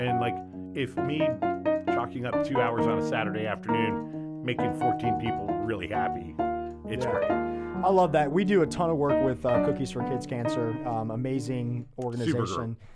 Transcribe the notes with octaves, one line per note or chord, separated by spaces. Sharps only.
F#2 F#4 F#5
F#2
F#2 F4 F5
D#4 D#5
F#2 F4 F5
D#4 D#5
F#2 F4 F5
D#3 D4 D5
B3 B4
D#3 A#3 A#4
F#3
D#3 A#3 A#4
D#3
D#3 B3 B4
F#4 F#5
D#2 F#4 F#5
F#4 F#5
D#3 F4 F5
D#2 F#4 F#5
D#2 F4 F5
G#3
A#4
B4
D5
D#5
D#2 F4 F5
F#3
D3
D#2
D#2 D#4 D#5
D#5
F#3 D4 D5
D3 B3 B4
D3 D#4 D#5
D3
D3